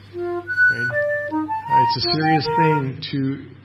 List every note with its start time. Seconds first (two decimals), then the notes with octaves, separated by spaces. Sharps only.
0.12 F4
0.47 F#6
0.91 D5
1.30 D#4
1.47 A5
1.64 A#5
2.02 F4
2.21 G5
2.44 A#4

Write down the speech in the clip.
Right? Uh, it's a serious thing to